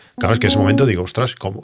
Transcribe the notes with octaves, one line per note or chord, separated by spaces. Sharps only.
B3
C#4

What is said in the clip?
Claro, es que en ese momento digo, ostras, ¿cómo?